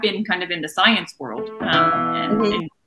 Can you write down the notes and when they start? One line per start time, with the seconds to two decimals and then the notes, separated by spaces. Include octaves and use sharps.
1.38 A3
1.60 E2 G2 E5
1.73 E3
1.92 B2 F5
2.40 C6